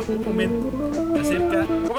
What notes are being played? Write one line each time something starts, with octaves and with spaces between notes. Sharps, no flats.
A3
A3
A#3
C4
C4
D4
E4
D4
F4
E4
E4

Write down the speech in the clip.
un momento acerca. ¿Cómo